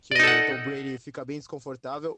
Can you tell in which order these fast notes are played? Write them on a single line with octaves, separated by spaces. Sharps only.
D5 D#5 D#4 A4 F#5